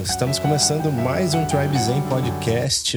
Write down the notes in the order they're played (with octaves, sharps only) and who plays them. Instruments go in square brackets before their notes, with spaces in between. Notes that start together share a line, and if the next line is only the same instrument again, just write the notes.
[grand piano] F#2 F#5
F#2 E5
G3 F#5
D3 F#5
F#2 G5
F#2 E5
G3 E5
D3 F#5
F#2 G5
F#2
F#5
G3
D3
F#2